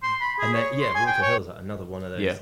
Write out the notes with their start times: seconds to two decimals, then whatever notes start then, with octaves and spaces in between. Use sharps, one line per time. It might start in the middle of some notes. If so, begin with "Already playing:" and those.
0.03 C6
0.21 B5
0.39 G#4
0.54 C#5
0.80 C6
0.94 G#5
1.06 G5
1.22 C#5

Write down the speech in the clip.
And then, yeah, Walter Hill's like another one of those Yeah.